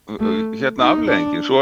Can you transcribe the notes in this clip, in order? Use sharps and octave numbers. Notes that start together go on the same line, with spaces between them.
A3
D#4
D4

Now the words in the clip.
hérna afleggingin, svo